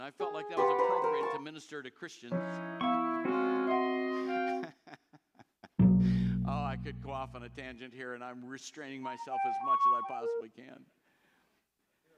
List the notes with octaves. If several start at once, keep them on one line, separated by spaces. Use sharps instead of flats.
G#4
F4 G4 B4 F#5
B4 C5 F#5 A#5
A#4 C5
F5 A5 C#6
F3 C#4 D#4 E4
B3 E4 F5 C#6
G#3 C4 C#4 F4 F#4
D#5 E5 F#5 C6
F5 G5
B1 A#2 F#3
A#5
G5
C#6
G5
A#4